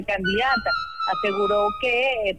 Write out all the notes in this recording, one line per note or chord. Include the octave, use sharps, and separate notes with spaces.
F#6
F6
F6
E6
E6
D#6
D6
D#6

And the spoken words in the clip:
candidata aseguró que